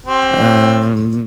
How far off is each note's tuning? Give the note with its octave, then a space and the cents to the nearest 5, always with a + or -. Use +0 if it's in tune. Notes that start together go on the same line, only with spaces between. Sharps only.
C4 +20 G4 -45 C5 +20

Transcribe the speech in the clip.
E,